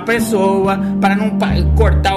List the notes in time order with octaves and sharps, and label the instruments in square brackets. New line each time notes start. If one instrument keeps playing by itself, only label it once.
[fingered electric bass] A3
G3
D2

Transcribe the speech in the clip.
pessoa, para não cortar